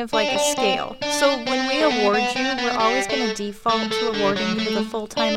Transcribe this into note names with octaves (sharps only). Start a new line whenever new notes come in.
D4
C4
D4
C4
D4
C4
A3
B3
B3
C4
B3
G3
A3
A3
A3
D3
F#3
A3
D4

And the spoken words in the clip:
of like a scale. So when we award you, we're always going to default to awarding you the full time